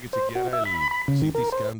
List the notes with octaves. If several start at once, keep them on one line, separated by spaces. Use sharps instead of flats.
C5
F#4
E5
B5
B5
C#3
D#3
A#4
C5